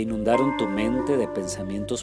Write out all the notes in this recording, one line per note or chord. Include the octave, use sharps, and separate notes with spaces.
C5
D4 A#5 C6 C7
F4 F#4
D5